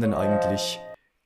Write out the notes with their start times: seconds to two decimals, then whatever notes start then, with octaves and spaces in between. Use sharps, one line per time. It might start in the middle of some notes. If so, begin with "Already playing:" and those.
0.03 C#5
0.13 F3 D#5
0.31 D#5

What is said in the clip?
denn eigentlich,